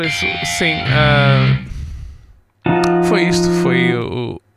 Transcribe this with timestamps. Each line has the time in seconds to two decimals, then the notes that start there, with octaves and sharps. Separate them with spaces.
0.04 F5 G5
0.86 C2
2.66 F3 D#4 F4 F#4 A5